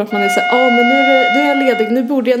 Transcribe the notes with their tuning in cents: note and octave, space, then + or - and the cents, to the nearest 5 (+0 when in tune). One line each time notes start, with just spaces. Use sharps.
F5 +45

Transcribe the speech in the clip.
att man är så här, ja ah, men nu är, det, nu är jag ledig, nu borde jag